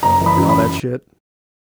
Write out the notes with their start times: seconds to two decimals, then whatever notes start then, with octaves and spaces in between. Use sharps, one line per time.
0.03 F#1 A#5
0.21 E3
0.26 B5
0.37 F#2
0.49 B5